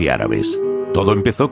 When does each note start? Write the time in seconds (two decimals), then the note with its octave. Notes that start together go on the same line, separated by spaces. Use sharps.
0.18 E4
0.52 G4
0.87 G4